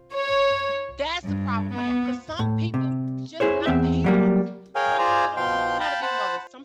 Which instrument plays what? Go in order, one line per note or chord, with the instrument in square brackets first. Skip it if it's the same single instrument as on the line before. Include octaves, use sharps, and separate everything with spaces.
[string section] C#5
[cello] G2
B3
[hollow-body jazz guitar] A2
C3
E4 G#4 C5 C#5
E2 C4 E5
F#3 G3 A#3
[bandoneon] G#4 A#4 C#5 F5 G5 G#5
F4 G#4 C5 D5 G#5 A#5
B2 F3 F5 G5 C6
F5 G5 A5 B5
C5 F#5 A5 B5